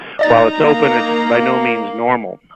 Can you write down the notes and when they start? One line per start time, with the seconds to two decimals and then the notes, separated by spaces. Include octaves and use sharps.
0.19 D#4 D5 D#5 A#5 A6
0.61 A#3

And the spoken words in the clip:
while it's open, it's by no means normal.